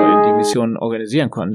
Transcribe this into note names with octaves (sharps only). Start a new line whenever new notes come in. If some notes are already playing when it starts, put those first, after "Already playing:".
Already playing: G#3 D#4 G#4